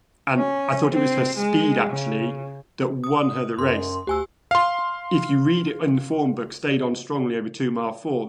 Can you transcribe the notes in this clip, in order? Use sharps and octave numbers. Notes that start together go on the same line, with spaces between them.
C#4
C4
G#3
C#3
D#6
F#2 C6
D2 G4 G#5 E6
F5 C6